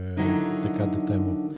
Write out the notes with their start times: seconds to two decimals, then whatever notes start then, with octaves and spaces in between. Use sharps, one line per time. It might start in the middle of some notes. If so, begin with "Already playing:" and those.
0.17 D3 D#3 F#3 D#4 E4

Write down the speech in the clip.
z dekady temu.